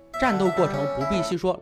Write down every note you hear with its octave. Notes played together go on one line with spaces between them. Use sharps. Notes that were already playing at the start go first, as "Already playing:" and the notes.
E5
D3
E5
G3
C#4
E4
A2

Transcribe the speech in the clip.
战斗过程不必细说。